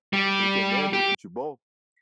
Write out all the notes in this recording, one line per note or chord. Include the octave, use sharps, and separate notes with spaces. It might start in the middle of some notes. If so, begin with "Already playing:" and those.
G3
G4